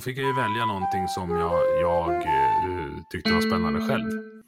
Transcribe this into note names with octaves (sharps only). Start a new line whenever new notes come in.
B5
G5
G#4
C5
F4
A5
A3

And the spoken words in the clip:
fick jag ju välja någonting som jag, jag eh, tyckte var spännande själv.